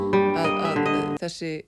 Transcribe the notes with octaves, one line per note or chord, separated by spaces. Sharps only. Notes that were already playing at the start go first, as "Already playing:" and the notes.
Already playing: G2 A#3
G3
A#3 D#5
E5
D3
D#5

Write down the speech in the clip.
að, að, að þessi